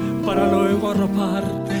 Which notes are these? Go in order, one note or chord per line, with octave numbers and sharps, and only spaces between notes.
G#3 C#4 F4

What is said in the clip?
para luego arroparte.